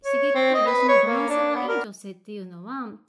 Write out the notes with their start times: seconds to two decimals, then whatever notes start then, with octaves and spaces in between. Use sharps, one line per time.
0.05 C#5
0.35 C4
0.54 D#5
0.66 B4
0.88 C#5
1.05 A#3
1.29 D4
1.56 B3
1.68 A#4